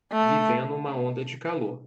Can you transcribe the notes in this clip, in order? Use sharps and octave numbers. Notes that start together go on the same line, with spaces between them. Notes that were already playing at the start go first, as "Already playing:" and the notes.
A3